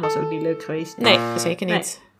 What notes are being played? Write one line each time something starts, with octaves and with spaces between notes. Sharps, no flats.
A4
A#2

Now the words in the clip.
Was ook niet leuk geweest. Nee, zeker niet.